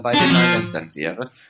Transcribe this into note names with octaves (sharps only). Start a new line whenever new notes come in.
D4
F#3
C#4
F3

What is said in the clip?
bei den Niners dann wäre.